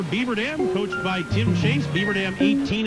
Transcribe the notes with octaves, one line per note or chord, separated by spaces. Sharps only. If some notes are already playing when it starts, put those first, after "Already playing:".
F#4
F6
G#2
F3
D3
A#6
C#4